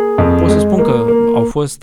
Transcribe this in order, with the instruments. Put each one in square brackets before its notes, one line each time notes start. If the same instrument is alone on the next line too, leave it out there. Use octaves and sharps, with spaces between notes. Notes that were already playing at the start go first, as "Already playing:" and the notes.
Already playing: [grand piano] A#3 G#4
F2
G#3
A#3
A#3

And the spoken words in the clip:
pot să spun că au fost